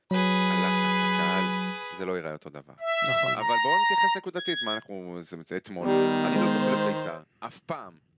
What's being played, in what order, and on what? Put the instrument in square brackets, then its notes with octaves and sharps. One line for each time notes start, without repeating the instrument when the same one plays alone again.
[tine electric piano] F#3 [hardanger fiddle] G#4 B4
[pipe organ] E5
A#5
G#6
[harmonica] D#3 [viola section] G3 [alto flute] B3
[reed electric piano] G#3 [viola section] C5